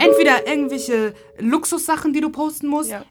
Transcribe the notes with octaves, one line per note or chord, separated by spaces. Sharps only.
G#4 A4 C#5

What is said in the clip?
Entweder irgendwelche Luxussachen, die du posten musst, Ja.